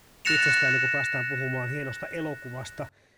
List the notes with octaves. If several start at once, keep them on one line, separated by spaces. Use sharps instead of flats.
F#6 A6 A#6 C#7 E7 F7